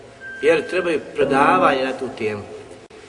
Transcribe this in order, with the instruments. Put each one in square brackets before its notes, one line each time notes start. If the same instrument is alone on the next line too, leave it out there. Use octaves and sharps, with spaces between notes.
[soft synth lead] G6
[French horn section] D2 D3 C4 [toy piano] C5 [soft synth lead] C#5